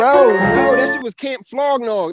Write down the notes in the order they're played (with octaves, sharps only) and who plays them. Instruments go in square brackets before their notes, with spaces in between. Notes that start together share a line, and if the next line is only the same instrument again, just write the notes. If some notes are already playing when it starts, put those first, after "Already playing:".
[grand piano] F#4 C5 C#5
[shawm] A#5
[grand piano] C#2 F3 G3
A3 C#4 F4
[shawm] D5
A5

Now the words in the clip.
bro, no, that shit was Camp Flog Gnaw.